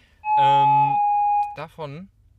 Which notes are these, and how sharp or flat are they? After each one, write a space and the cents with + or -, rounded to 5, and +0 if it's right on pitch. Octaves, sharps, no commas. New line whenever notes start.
G#5 +45
G#5 -15